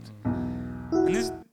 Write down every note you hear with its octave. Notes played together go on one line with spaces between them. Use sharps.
B1 E2
E4 F#4